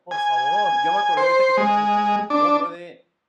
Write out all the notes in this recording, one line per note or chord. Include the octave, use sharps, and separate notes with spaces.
G#5
C5
G#3
D4